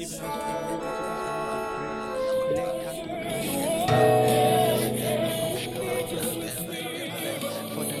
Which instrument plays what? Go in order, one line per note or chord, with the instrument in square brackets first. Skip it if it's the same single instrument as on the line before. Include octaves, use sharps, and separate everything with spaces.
[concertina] D4 E4 D6 [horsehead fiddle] A4
[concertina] A3 C#4 E6 [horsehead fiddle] F#4
[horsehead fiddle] C5
[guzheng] B2 D#3 A3 D#5